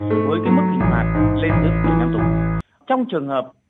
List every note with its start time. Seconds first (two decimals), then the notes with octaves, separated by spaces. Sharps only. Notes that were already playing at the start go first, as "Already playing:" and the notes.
Already playing: G#2
0.10 A3
0.45 F#3
0.80 A1
1.15 G#2
1.49 A1
1.84 E3
2.18 A1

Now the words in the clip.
với cái mức hình phạt lên tới 7 năm tù. Trong trường hợp